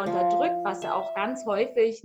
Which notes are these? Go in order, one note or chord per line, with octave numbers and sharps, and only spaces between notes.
F3
E5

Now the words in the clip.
unterdrückt, was ja auch ganz häufig,